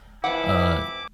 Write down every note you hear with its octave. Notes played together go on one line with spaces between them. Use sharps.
F2 E3 F3 E4 F#5 D6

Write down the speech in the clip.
呃。